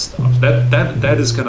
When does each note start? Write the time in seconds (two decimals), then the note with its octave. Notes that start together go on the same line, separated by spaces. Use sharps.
0.19 B2
0.95 A2
1.05 A#2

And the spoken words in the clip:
stuff. That that that is kind